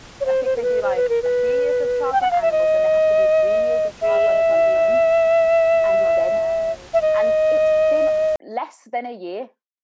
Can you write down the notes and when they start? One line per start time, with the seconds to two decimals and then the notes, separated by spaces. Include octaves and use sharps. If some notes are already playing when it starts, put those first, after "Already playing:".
0.21 C#5
0.26 C5
0.45 C5
0.57 A#4
0.63 B4
0.83 C5
0.96 B4
1.09 A#4
1.22 B4
2.12 G5
2.21 F#5
2.31 F5
2.42 E5
2.52 D#5
4.01 E5
6.94 E5
7.02 D#5